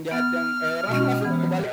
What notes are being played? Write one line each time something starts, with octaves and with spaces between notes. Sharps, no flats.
B3 F#5 F6 A6
B2 G#3 C#4
E3 B3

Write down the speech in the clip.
jahat yang eh orang kebalik